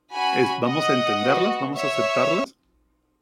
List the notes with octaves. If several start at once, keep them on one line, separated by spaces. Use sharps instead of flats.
C#4 F#4 G#5 B5
D#5 F#5
B3 F#4
C#5 E5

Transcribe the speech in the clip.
es vamos a entenderlas, vamos a aceptarlas,